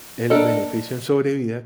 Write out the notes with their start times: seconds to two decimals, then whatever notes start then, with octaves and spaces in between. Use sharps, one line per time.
0.30 A#3 D4 A4 D#5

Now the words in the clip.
el beneficio en sobrevida,